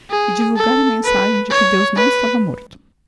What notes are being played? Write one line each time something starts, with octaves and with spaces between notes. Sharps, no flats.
G#4
A4
B4
C#5
B4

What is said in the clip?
e divulgar a mensagem de que Deus não estava morto.